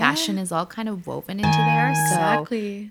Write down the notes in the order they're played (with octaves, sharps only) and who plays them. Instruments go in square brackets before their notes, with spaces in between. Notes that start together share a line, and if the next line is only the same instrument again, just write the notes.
[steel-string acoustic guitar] D#3 [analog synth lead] G#5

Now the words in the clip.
fashion is all kind of woven into there. Exactly.